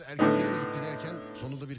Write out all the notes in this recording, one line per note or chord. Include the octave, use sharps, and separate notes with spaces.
A2 D3 B3 D#4